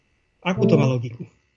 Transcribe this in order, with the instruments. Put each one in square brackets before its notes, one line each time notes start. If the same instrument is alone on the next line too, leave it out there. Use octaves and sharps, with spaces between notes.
[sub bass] B2 [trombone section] G3 A3